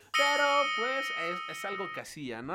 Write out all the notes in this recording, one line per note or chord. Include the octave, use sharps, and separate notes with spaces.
D#6 E6 A#6 C#7 D#7 G7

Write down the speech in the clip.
Pero pues es, es algo que hacían, ¿no?